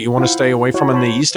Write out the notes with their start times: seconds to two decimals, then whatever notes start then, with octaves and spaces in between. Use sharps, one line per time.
0.18 E4 F4 C5 F5 F#5
0.74 E4 F#4 C#5 F#5
0.92 C5 C#5 A5 B5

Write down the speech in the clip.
you want to stay away from in the East